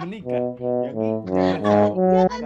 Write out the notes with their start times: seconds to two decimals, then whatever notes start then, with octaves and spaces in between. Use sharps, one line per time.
0.25 B2
0.59 B2
0.93 A2
1.27 F#2
1.61 G#2
1.95 F#3